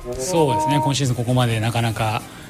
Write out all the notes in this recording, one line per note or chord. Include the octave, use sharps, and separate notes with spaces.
B2
C3
F#3
D#4
D#4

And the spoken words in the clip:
そうですね。今シーズンここまでなかなか、